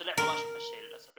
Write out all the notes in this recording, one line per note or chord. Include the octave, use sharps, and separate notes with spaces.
A#4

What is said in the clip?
اللعبة وما أشوف هالشيء للأسف